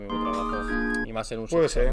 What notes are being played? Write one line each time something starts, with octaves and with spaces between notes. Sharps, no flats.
A#3 D#4 G#4 C6
D6
D#6
F6
G6
A#3 D4 F4 G#4 G#6
G#6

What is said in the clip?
mismo trabajo. Y más en un Puede sector, ser.